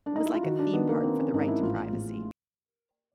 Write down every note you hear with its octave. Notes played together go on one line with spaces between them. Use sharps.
D4
D#4
E4
F4
D#3 F#4
D4
D#3 B3
A#3
D#3 C4
C#4
G#2 D#4
E4
A1 F4
A1